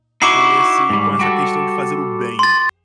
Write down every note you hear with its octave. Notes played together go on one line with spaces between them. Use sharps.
D#4 E4 F#4 C#6 D6 C7
G#2 G3
G3 F#4 A4
C6 A6